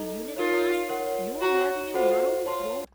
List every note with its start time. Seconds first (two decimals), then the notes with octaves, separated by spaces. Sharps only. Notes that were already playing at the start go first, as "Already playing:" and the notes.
Already playing: D#4 A4 D#5 A#5
0.36 D#4 F4 A#4 C#5
0.89 A#4 C#5 F#5
1.41 F#4 C#5 F#5 A#5
1.94 F4 F#4 A4 C5 F#5
2.46 F4 C#5 A5 C6